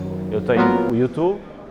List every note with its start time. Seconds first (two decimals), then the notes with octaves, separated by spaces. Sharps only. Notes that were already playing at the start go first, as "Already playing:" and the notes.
Already playing: F#2 D#3 F#3
0.56 A#2 F#3 B3 F4 A#4